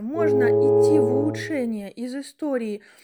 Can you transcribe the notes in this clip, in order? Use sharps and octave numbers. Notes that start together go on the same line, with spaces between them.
A2 G#4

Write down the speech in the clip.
Можно идти в улучшение из истории,